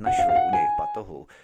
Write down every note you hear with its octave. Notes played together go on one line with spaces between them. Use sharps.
F#5
F5
F5
F#5
G#5